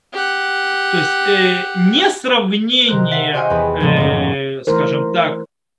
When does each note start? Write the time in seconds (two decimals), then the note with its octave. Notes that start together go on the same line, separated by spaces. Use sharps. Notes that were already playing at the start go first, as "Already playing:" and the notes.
0.13 G4 F#5
2.88 C3 D#3 A#4 C5 F#6
3.11 E5 F#5 A6 B6 C7
3.34 F#4 G4 C5 D#5 G5 G#5
3.50 E2 B4 B5
3.80 A2 C#3 F3 G#3 A#3 B3
3.96 D#1 F#2 C#4
4.67 E3 A3 D#4 E4 A#4 C5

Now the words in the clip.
То есть э, не сравнение, э, скажем так,